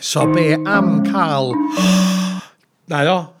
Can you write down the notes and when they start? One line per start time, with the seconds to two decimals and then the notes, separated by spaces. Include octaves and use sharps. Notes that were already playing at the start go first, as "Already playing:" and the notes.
0.21 D#3 D#4
0.73 F3 G#3 C#4
1.51 D4 D#4
1.77 F#3